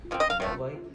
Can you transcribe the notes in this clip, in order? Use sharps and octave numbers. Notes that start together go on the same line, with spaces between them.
C#3 F3 C4
D#5
F5
C3 F3 A3